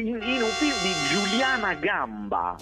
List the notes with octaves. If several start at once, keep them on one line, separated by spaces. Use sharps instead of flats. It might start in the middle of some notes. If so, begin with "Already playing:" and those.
F#4 G4 F5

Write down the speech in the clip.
in, in, un film di Giuliana Gamba?